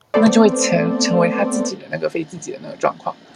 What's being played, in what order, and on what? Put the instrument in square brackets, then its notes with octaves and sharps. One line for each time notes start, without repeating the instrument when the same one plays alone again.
[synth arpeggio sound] A3 B3 C4 A4 C5 D5